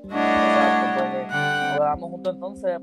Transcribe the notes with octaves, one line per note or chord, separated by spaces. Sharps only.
A3 D4 E4 C#5 D#5 F#5
D3 F#5 G5 F#6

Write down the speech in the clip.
Exacto, pues nos grabamos juntos entonces.